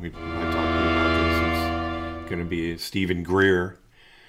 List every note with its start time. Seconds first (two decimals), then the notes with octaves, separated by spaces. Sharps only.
0.18 E2 F4 D5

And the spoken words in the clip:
We I talked to you about this. There's going to be Steven Greer